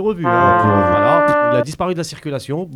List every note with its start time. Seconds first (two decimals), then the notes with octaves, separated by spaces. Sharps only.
0.25 F3
0.63 D4